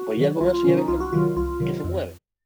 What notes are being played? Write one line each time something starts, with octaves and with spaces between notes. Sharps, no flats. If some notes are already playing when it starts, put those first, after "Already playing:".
Already playing: F#4
C3 D#3 F#3
C2 F4
F4
C3 D#3 F#3 C#4
D#4
C2 F4
F#4
C3 D#3 F#3 F4
C2 F4
C3 D#3 F#3
F2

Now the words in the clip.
Pues ya con eso ya ves que, el- que se mueve.